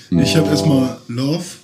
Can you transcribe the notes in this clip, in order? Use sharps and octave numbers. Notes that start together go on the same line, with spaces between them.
G2 E3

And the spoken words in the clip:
Ich habe erstmal Love